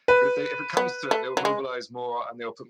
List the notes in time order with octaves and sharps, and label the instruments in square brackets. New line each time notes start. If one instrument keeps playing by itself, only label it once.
[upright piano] B4
[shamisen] B3
A3
F#3
G#3